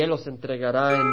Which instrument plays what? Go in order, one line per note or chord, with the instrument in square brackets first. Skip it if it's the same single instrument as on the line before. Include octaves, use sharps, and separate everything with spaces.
[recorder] G#4 [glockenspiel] E6 D7